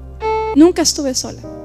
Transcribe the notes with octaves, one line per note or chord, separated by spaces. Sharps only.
A4